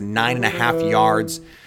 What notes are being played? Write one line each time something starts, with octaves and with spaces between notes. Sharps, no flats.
D3
E3
G3
F3
E3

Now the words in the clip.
nine and a half yards